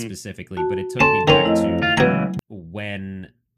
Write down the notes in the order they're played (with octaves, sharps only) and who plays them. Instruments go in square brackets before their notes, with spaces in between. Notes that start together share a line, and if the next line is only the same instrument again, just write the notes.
[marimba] F#4 A5
[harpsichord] C#4 [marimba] A4 C6 [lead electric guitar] A5
[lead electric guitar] F2 A#5 [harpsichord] D#3 C#4 [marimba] C#5 G#5 C6
[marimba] A3 E4 D#5
[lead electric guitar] F4
[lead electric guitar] C#2 E3 [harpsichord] B2 A#5 [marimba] F#3 G#6